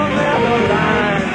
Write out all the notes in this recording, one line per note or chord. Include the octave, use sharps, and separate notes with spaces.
C5
D#3
C3 A#4
A#3
G3
A#3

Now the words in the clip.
remember lying,